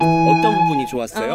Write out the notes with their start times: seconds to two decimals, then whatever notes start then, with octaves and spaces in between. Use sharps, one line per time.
0.01 E3 G#5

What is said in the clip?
어떤 부분이 좋았어요?